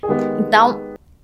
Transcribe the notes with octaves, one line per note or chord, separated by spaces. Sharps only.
G#4
D#3 G#3 B3 G4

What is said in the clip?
Então,